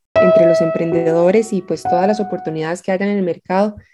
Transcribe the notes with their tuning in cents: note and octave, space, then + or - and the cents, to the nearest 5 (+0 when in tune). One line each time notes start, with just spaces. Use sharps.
E5 -30
F#4 +30
F#5 -10